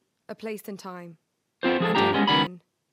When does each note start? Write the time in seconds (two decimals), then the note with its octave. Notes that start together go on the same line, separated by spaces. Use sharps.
1.63 B3 C4 F4 C5
1.80 F3 G#4 A4
1.95 G2 C#3 F3 D4 G4 A#5
2.14 G#3 B3 C#4
2.28 C#2 D#3 B3 C#4 B5